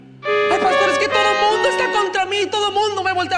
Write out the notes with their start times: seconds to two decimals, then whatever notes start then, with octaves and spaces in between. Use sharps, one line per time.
0.24 G#4 D5
0.70 C#5 D5
1.11 C5 D#5
1.48 F#4 A#5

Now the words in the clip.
Ay, pastor, es que todo el mundo está contra mí, todo el mundo me voltea